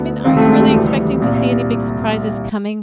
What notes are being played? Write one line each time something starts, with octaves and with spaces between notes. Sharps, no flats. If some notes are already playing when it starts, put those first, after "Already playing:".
Already playing: D2 D3 B3
C#2 C3 D#3 C4
A3
G#3
G3
D2 C3 E3
C2 A#2